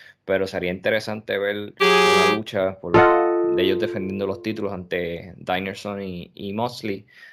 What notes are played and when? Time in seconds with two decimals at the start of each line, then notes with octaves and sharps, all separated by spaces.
1.81 F#3 G4 G#4
2.94 F4 A4 D#5 F#5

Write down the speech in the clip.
pero sería interesante ver una lucha por los, de ellos defendiendo los títulos ante Dinerson y, y Mosley